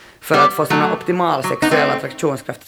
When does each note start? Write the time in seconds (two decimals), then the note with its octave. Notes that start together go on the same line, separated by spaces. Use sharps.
0.34 G3 B3
0.70 F#3 A3
1.44 F#3
1.62 B3 D#4
1.71 A3 C4